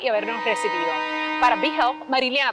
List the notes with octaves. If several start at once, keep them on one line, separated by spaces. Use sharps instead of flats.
D#4 B4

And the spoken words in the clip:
y habernos recibido. Para BeHelp, Mariliana